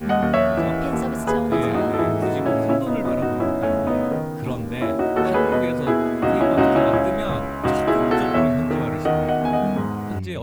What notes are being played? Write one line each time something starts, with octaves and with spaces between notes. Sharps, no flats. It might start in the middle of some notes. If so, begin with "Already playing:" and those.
Already playing: D#2
D#5 F#5
D#2
C#5 E5
E3
D#2
D#2 G#4 B4
E4 G#4
D#2 G#4
D#4 F#4
A4
E3 E4 G#4
D#4 F#4
C#3
C#4 E4
C#3 C#4 E4
B3 D#4
F#2 B3 D#4
D#4 F#4
F#2 C#4 E4
A3 C#4
C#3
B3 D#4
D#3
D#2
D#2 C#4 E4
D#4 F#4
D#2 F#4 A4
C#5
G#4 B4
B2 B4 D#5
B2 E4 G#4
C#2 D#4 F#4
C#4 E4
C#2 D#4 F#4
C#4 E4
C#2 C#4 E4
C#2
C#2 D#4 F#4
E4 G#4
B2
F#4 A4
E2 C#5 E5
D#3
D#3 D#5 F#5
D#5 F#5
E2 G#5
D#5 F#5
G#2